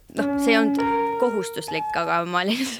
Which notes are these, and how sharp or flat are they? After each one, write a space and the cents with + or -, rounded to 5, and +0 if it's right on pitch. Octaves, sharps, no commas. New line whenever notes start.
C#4 +30
A#4 -15
G#5 +45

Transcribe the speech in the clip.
noh, see ei olnud kohustuslik, aga ma olin